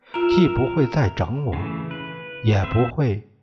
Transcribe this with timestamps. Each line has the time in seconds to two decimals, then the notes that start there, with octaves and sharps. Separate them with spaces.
0.14 F4 A#4 E5 A#5
1.53 C#3 E3 A3
1.91 B4
2.63 C4 C5 E5